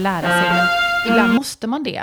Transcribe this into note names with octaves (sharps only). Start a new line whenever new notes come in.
F3
F5
A#3 F4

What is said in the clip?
lära sig, men ibland måste man det.